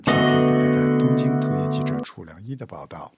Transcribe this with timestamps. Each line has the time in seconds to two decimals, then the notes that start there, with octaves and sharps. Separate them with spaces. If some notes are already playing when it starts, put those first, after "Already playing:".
0.07 D3 A3 B3 F#4 D#5